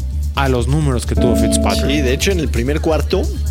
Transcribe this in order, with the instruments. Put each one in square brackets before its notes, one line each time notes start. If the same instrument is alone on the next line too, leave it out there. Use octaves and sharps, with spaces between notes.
[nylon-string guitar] A3 [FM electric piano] A#3 C#4